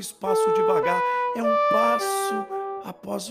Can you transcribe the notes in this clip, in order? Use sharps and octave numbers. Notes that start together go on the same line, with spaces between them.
A4
B4
D5
G4
G4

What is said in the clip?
espaço devagar, é um passo após